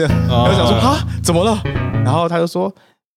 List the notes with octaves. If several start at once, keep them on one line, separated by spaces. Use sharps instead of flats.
E2 A2
C#3
F#2 B2
A2 C#3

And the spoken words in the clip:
然然后想说啊，怎么了？然后他就说